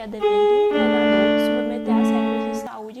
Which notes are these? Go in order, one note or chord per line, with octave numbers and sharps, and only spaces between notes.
G#4
A3 D4
A3 C#4